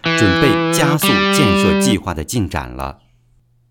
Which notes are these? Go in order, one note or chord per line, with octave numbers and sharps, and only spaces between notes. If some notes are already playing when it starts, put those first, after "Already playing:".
E3
G3